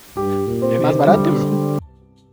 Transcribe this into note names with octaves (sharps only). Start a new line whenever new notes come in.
G2 G4
A#2
C4
C3
D3 G3
G3